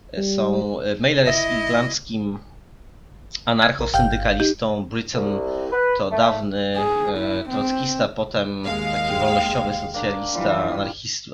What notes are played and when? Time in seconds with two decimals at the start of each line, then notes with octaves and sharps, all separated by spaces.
0.17 G3
1.26 G1 E4 D#5 E5 A#6
3.62 G#6
3.79 A#1 A#4
3.94 G1 F5 G5 G6
4.40 D#4 G4
5.13 C2
5.72 B4
6.11 A3
6.77 G#4
7.18 E4
7.50 C4
8.66 D#2 G#3 F5
9.09 G5
9.94 A#3 D4
10.34 E3 G3 F4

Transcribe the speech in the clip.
są. Mailer jest irlandzkim anarchosyndykalistą. Britton to dawny e, trockista, potem taki wolnościowy socjalista, anarchiz,